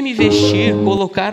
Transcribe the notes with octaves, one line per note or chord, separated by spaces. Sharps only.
G#2 G#4
C5
G#3